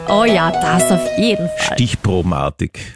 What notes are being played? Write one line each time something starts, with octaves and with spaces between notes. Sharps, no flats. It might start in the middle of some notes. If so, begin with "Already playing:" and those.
Already playing: E3
E5
E2 E5
F#5
B2
E5
D#5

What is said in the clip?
Oh ja, das auf jeden Fall. Stichprobenartig.